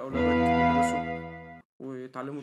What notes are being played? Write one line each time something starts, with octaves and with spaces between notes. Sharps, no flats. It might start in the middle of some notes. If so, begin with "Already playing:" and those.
E2 B3 B4 F5